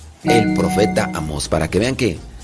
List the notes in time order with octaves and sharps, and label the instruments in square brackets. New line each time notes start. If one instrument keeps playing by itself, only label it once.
[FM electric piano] D#3 F#3 D#4 F#5 C7